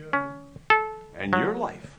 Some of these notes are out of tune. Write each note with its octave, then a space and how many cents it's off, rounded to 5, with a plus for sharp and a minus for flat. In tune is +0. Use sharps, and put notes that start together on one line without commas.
C#4 +20
A4 -20
F#3 -20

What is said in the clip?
And your life.